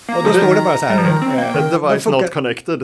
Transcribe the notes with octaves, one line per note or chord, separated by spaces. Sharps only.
A#3 A#5
F3
D#3
G3
F3
D#3 A#5
C4
A#3 G5
D#3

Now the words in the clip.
Och då och det, står det bara så här. Eh, device funkar, not connected.